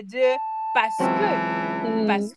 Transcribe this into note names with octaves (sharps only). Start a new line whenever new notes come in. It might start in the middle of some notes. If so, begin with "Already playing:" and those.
A5
C#2 E3 F#3 C4 C#4